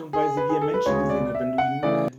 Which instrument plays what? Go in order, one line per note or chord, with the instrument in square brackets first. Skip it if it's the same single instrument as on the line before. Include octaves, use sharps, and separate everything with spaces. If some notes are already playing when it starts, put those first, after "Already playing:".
[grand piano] G#4
B4
G#4
A4
B4
D2 C#3 G#3 C#5
D5
E5
F#5
C#3 E3 A3 D5